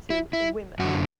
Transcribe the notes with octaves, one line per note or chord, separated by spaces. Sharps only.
E4
E4
F#2 D3 F#4